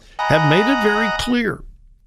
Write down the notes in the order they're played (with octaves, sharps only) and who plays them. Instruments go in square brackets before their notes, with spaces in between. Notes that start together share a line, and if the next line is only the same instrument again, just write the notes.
[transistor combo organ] D#5 F#5 A#5 [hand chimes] G#5 B5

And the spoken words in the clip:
have made it very clear